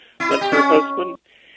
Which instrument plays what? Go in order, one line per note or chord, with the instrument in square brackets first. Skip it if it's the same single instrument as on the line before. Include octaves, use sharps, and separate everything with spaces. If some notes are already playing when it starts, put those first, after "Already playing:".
[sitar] E4
D#5
G4
C#4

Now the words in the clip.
than her husband.